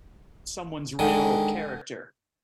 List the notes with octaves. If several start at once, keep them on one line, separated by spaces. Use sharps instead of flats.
D3 D#3 G#3